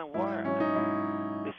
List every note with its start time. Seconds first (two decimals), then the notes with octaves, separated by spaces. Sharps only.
0.14 G#2 F#3 E4
0.45 G#2 F#3 C#4
0.60 D#4
0.75 G#2 F#3 E4